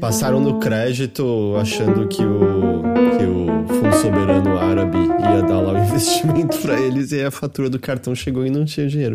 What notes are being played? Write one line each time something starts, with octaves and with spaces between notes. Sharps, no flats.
A3
A3
A3
G#3
G3
G3
G3
A#3
A#3
B3
A#3
A3
B3
D4
D#4
D4
C#4
D4
E4
E4
E4
F4
F4
E4
E4
D#4
F4
E4
F4
E4
D#4
D4